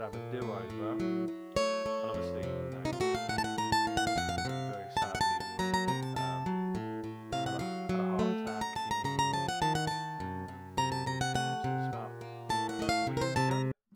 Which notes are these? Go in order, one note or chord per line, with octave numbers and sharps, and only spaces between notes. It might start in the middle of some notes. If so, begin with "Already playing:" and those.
Already playing: A4
A#2
A3
A2
F#3
F#3
A3 C#5
A3
F2
C3
A#2
D#4
F4
A3 F#4
F5
A2 F#5
A5
F#5
A2 A#5
A5
A#3 F5
F#5
F5
F2 F#5
F5
F#5
C3 F5
C3
A5
F#2 F#5
F#5
A5
A#3
A5
F#3 A#5
A#5
C3 A#5
A5
C3 A5
F#3
A2
A2
C3 F5
F#5
F#3 F5
F#3
A3
F#2 F#5
A#5
F#2 A5
A#5
C#3 A#5
A#5
F3 A5
F#5
D#3 A5
F#5
D#3 A5
F#2
F#2
C3 A#5
A5
C3 A#5
F#5
A3 F#5
C3
A#2
A#3
A2 A5
F#5
A3 D#5
F5
C3
A#4
C5
C3 A5
A#5